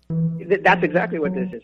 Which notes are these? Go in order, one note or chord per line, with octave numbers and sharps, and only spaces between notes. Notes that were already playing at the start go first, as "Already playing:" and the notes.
E3
F3
F#3